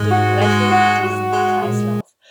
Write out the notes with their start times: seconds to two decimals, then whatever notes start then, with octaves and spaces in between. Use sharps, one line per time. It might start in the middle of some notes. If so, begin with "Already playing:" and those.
Already playing: G#2 G#3
0.09 F#4
0.40 G#3
0.71 F#4
1.01 F#4
1.31 G#3
1.62 A#2 G#3